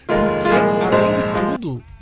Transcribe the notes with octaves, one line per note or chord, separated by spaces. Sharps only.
F1 D#2 D#3 G#3 F4
F4
C2 A#2 F3 G#3 G#4
A#1 G#2 G#3 C5
F3 G#3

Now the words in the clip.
porque, além de tudo,